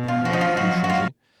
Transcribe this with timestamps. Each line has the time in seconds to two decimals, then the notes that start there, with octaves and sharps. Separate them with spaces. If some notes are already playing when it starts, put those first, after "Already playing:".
Already playing: B2
0.08 F4
0.25 F3 F#4
0.33 D#4
0.41 F4
0.57 F#3 F#4
0.84 F#4
0.90 F4